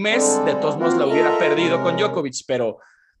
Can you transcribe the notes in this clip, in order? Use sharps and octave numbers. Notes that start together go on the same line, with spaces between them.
D3 G3 G#3 C4 A4
A#3 C4 F4 F#4 A#4
F4 A4 A#4 D#5 E5 A#5
C3 G#3 C#4 A#4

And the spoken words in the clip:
mes, de todos modos la hubiera perdido con Djokovic, pero